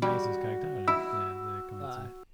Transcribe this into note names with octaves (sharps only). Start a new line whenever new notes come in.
G3 F#4
E4 E6